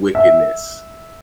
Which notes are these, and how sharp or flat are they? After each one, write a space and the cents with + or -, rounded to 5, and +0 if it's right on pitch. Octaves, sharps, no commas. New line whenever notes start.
E5 -10